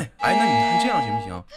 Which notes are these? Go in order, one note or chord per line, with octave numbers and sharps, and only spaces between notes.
A#3 E5 G#5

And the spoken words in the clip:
哎，那你看这样行不行？